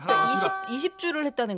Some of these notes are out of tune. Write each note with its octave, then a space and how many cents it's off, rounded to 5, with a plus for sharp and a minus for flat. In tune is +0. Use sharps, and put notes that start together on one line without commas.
G4 -35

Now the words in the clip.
그러니까 살아남았습니다. 20, 20주를 했다는